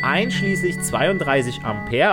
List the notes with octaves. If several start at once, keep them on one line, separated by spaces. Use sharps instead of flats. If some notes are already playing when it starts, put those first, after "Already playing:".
Already playing: D3 F#3 B3 B6
D3
F#4
C#4
G#3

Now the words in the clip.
einschließlich 32 Ampere,